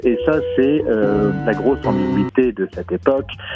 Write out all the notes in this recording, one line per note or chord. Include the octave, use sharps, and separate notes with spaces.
B4
D#4
D3
C3 F#4